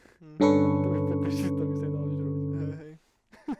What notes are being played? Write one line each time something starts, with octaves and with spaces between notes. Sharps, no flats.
G2 D3 C#4 A4 B4 C#6